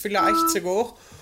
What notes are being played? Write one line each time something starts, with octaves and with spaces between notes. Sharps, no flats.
E4 E6